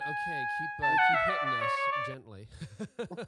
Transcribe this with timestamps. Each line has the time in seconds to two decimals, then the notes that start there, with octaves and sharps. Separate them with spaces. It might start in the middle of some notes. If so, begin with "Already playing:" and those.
Already playing: G#5
0.83 A5
0.98 F#5
1.15 E5
1.29 D5
1.46 D5
1.61 C#5
1.77 C#5
1.92 D5